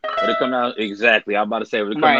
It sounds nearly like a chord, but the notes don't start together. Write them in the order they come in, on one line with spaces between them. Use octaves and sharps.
D#5 E6 F#6 E5